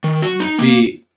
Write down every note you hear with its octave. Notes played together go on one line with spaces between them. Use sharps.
D#3
F#4
D#4
A#3